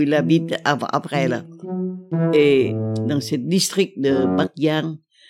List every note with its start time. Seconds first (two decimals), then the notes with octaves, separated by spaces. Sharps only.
0.16 E3
1.14 E3
1.63 F#3
2.12 E3
2.61 A2
4.08 F#2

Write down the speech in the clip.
il habite après là. Et dans ce district de Bakyang,